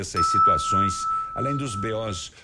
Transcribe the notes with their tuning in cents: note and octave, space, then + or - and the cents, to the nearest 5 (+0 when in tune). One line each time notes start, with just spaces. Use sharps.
E6 -5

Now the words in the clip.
essas situações, além dos BOs